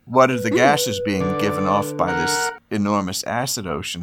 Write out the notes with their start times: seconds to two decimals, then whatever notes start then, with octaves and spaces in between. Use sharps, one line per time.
0.29 B4
1.20 D3 D5
2.08 A#4 F#5